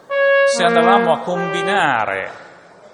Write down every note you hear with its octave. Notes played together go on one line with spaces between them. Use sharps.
C#5
A#3
G4